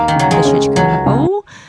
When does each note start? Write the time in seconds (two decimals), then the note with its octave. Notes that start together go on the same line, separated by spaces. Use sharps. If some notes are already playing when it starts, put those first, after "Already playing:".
Already playing: D#2 A#3
0.08 D#3
0.16 C#3 F#3
0.31 G#3
0.45 C#4
0.76 C#2 F#3
1.06 C#3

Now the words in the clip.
дощечками на полу,